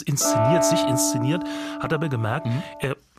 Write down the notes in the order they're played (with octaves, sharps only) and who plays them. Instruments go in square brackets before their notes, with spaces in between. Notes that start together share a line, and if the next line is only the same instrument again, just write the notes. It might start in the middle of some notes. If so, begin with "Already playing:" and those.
[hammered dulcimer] D4 E5